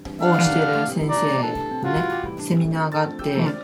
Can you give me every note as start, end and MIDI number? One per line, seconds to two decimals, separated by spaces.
0.21 0.88 62
0.21 0.88 77
0.21 0.88 78
1.10 1.42 74
1.10 1.42 82
1.42 1.82 69
1.84 2.27 65
1.84 2.27 66